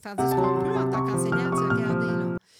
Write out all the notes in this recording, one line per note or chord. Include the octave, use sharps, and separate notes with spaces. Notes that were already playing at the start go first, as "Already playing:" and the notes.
C3 F#5
A5
F#3
C6
F#3
C3
C3 C#6
F3
F3 F6
F6
C3 C#6
D#6
A#2 F6
F3
F3